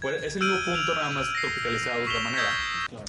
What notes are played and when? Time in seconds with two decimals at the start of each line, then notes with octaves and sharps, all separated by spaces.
0.02 G#6
0.41 E6 F6 G6 D7 D#7 F#7
0.75 F7
1.35 A#6 C7
2.07 C#6 B6 E7 F7 G7
2.36 D#6 E6 G6 G#6 A#6 B6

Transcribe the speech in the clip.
es el mismo punto, nada más tropicalizado de otra manera. Claro.